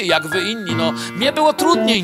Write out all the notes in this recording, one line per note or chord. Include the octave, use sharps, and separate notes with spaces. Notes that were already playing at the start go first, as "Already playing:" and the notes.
F6
G#6
A#2
F2
F#4
A3